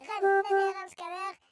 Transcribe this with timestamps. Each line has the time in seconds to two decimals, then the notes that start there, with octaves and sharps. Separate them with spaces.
0.21 G4
0.49 G4